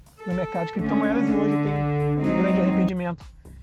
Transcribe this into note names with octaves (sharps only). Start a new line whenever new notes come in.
A4
D3 A3 C#4
D3
F#3 G#3 C4 D#4